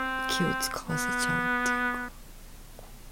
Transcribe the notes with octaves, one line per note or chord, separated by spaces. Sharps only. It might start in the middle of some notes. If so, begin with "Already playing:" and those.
Already playing: C4
B3